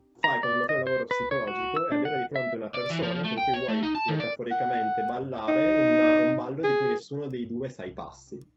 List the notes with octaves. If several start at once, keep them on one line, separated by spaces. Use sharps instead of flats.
A#5
D5
D#5
C5
B4
C#5
F#4
E6
D4
F#5
E5
D5
E3
F3
A3
G5
C#5
A3
D#4
A5
D#3
D5
F#5
D#4
G#4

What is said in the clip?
fai quando fai un lavoro psicologico è avere di fronte una persona con cui vuoi metaforicamente ballare una, un ballo di cui nessuno dei due sa i passi.